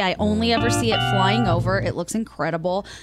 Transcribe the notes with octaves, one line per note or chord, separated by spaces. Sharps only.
F2
A#1 G#2 D4 F4
B2 G4 F5 F#5
A1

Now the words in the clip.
I only ever see it flying over. It looks incredible.